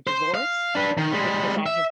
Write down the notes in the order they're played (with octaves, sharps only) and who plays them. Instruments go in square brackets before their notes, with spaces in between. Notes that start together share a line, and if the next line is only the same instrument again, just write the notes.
[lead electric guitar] C5
F5
D4 B4
D#3
G3 G#3
E5